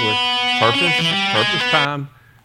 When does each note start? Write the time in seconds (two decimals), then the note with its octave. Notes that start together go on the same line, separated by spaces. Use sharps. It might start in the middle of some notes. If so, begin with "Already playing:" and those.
Already playing: B3
0.63 C#4
0.75 C#4
0.87 B3
0.99 E3
1.11 G3
1.35 G#3
1.60 B3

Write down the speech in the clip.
with purpose, purpose, time,